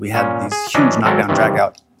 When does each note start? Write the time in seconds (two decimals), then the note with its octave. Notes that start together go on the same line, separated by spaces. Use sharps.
0.14 A#2 C#4
0.52 G#4
0.74 E3 F#3 C#4 D4 D#5
1.05 G#1 G#2 F#3 C4 A4 A#4
1.29 G2 C3 D#3 E3